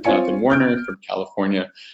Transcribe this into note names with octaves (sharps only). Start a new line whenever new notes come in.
C4 F4 C#5 G#5 C#7
F6 G6 D7